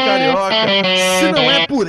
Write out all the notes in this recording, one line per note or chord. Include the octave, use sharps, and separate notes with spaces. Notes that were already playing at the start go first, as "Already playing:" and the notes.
Already playing: C4
A3
G3
F#3
D#3
E3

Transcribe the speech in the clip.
carioca, se não é por